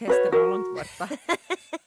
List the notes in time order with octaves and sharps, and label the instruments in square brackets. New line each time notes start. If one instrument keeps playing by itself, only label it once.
[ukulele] F#4 B4 C#5
F#4 A#4